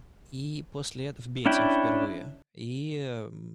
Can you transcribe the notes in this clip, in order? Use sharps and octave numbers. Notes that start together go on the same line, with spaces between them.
C#4 D4 E4 G5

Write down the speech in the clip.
и после этого в бете впервые и